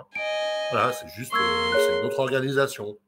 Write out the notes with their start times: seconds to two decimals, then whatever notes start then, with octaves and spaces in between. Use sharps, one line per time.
0.15 D#5 G#5 D7
1.32 A#3 C6 C#6 E6 G#6
1.72 G#4 C#5 F#6